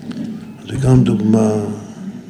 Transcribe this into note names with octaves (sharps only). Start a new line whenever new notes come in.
C#3
C3
G3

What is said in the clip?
זו גם דוגמה